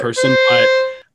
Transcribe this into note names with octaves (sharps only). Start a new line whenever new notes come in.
C5